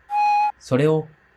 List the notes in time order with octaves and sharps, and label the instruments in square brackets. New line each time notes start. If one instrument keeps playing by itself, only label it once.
[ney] G#5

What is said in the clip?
それを